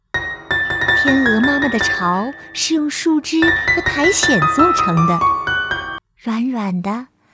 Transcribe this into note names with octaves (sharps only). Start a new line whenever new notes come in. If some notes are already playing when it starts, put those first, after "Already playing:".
A#6
A6
A6
A#6
A6
A#6
G#6
A6
A#6
A6
A6
A#6
B6
A#6
B6
A6
D#6
E6
D#6
D6
C#6
F#6
G6